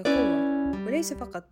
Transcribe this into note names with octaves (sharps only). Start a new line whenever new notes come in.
C#4 E4 B4 D5
G3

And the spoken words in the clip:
قوة وليس فقط